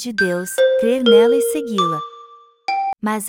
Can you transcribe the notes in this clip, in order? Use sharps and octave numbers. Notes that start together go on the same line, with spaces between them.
G6
C5
A#4
D6
G5